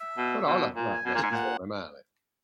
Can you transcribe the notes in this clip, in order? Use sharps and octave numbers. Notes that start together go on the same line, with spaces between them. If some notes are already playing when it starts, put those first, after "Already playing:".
Already playing: E5
B2
B2
A#2
G#5
B2 G#5
A#2
G#2 G#5
A#2 F#5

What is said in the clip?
però la, la, la è male.